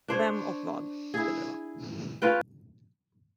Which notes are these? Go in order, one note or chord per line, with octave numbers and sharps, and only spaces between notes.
D4 C5 C#5
E4 G#4
C#4 F4 B4 G5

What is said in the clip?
Vem och vad skulle det vara?